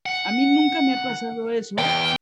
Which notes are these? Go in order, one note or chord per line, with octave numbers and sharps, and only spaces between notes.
F#5
E2 G5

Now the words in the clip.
A mí nunca me ha pasado eso,